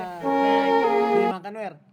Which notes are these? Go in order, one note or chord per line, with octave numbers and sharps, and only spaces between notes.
C#4 A#4
A#3 G#4